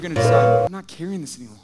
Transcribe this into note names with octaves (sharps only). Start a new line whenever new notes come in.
A#2 C#5
B4
C#5